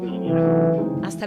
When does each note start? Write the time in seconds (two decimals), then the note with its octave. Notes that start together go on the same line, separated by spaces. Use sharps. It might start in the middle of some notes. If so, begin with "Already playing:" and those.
Already playing: F#3
0.08 A3 C4
0.26 C3 E3
0.42 F#3 A3 D#4 F#4
0.60 C#3
0.78 G#3 C4 D#4 G#4
0.95 E3